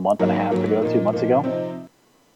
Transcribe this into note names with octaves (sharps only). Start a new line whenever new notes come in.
G#2 F#3 A#3
G#2 F#3 A#3
A#2 F3 A#3 D#4
A#2 F3 A#3 D#4
C3 F3 C4 D#4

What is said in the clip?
month and a half ago, two months ago,